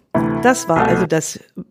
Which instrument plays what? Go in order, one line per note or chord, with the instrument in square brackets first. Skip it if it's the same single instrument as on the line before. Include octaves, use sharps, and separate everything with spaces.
[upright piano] D2 C3 E3 A3 E4
C2 B2 A3